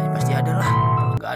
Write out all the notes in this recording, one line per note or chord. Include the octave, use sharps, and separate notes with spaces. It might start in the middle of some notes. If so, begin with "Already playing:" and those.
Already playing: D#3 F#3 A3
B2
A2 B5 C6
E6